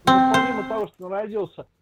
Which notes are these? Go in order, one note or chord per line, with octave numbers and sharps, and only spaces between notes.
C4
C5